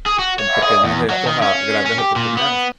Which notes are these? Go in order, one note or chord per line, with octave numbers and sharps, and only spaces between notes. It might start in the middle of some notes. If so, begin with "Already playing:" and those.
G#4
F#4
C#5
G#4
E2
F#3
D#3
C#4
C#4
G4
A#2
B3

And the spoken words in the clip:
con pequeños gestos a grandes oportunidades.